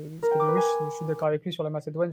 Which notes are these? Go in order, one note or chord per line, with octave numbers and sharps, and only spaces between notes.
A#4
G5
D6
B4
G#5